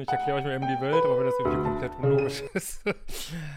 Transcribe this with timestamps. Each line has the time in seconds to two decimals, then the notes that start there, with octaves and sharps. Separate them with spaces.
0.08 F#5
0.62 G5
0.93 B4
1.45 D2
1.65 A5
2.03 C#3
2.18 D#7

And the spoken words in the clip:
Ich erkläre euch mal eben die Welt, aber wenn das irgendwie komplett unlogisch ist,